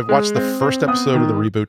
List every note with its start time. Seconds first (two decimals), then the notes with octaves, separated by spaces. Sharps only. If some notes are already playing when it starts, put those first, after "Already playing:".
Already playing: D#6
0.09 G#3
0.36 C4
0.61 C4
0.88 B3 D#6
1.14 D#3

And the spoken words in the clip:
watched the first episode of the reboot